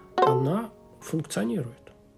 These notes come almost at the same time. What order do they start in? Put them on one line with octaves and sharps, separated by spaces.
F#4 C5 A4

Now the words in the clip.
она функционирует,